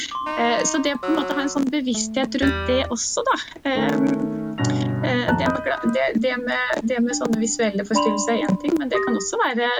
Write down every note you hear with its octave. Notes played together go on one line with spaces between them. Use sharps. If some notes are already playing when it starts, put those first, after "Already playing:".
C6 D6
D#4
F#3 E6
A3
E2 G3
D#3 A3 C#4 A#4
G1 G2 B2 C#4 A#6 F7
G#1 F2 A5 A#5 F#6
D#5 B5 D#6 G6
D4
D4 D5 B5 C6 F7 F#7
G4 D#6 A#6